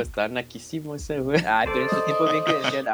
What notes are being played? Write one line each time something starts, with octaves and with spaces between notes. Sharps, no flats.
A4 C5 D5
D#5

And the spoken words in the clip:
está naquísimo ese güey. Ay, pero en su tiempo bien que decían,